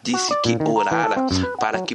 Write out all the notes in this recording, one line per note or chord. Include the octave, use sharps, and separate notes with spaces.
F#4
D5
A#2
D#3
A#5
E3
A4
C4
F#2
B4
F#5
F#3